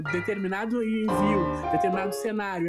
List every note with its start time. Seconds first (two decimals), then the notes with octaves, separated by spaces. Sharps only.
0.05 F6 A#6 B6 D7
1.08 D#2 D4 C5 B5
1.63 F4 G5
1.93 G#4 C#5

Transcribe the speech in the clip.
determinado envio, determinado cenário